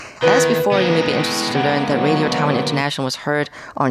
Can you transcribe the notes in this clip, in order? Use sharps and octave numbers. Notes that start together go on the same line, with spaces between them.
E2 D#3 E3 B4
D2 A#2 G#3 B3
A2
D3 A#3 F#5
B2 F#3